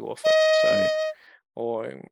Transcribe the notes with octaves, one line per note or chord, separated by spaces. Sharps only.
D#5